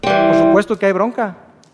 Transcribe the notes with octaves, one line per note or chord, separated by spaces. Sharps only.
E3 G3 C4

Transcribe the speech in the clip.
Por supuesto que hay bronca.